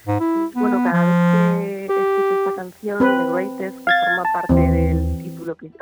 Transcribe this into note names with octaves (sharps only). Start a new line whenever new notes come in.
G#2
E4
B3
F3
G4
C4 B4
F5 G#6 A6
A5
D#2 E3 C4